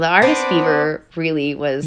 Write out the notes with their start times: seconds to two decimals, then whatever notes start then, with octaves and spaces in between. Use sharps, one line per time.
0.22 B3 C4 D4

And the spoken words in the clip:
The artist fever really was.